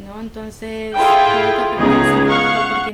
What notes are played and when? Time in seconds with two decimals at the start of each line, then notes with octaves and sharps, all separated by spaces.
0.96 E4 F4 G#4 A4 G5
1.77 C#2 C#3 B3 D#4 G#4
2.29 F5 F#5 C#6